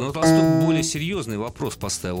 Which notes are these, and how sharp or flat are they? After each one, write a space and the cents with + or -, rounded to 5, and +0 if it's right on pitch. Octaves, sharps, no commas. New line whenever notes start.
E3 -40